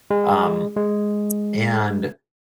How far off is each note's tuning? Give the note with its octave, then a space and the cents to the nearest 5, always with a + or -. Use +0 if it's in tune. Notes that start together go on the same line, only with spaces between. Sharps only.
G#3 -30
G#3 +0